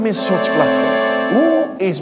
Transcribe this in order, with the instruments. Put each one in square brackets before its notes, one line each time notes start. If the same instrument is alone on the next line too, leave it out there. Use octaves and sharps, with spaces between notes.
[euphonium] A3 [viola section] C4 C#5 D5